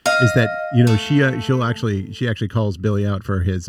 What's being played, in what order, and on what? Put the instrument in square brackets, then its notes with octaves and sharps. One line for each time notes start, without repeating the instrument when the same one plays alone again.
[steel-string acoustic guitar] D#5 [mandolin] F5
[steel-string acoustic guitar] A3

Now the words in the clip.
Is that you know she uh, she'll actually she actually calls Billy out for his